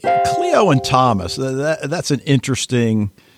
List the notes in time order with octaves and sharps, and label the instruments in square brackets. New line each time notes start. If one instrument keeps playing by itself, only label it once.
[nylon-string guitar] G4 C5 F5